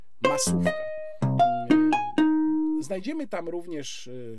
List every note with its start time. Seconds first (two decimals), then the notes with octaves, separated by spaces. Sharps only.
0.25 C5
0.47 F2
0.67 D#5
1.22 C2
1.39 F5
1.71 D#4
1.93 G#5
2.18 D#4